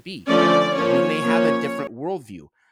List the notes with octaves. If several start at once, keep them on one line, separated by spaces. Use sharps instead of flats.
D3 F3 A3 C#4 D5
F3 A#3 C#4 C#5
F3 A#3 C#4